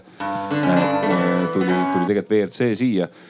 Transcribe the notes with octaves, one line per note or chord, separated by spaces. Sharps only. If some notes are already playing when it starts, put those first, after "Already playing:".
G2
D3 D4
C#4
G2 D4
A3
E3 B3
E3
B3
F#2 C#4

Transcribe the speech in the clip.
Äh, tuli, tuli tegelikult WRC siia.